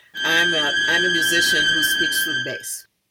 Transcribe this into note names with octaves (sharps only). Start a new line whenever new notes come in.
G6 G#6